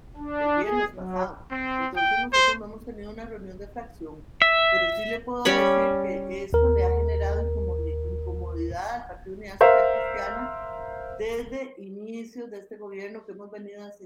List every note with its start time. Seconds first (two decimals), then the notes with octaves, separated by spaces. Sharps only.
0.17 D4
0.62 G#4
0.95 F#3
1.51 C4
1.96 G5
2.33 C5
4.42 E5
5.45 G3 C#4 C#5 B5
6.53 D#2 A#4
9.61 A#4 C5 E5 F5